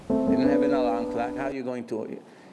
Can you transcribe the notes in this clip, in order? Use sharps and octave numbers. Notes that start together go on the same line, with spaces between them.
A3 C4
A3 C4
B3 D4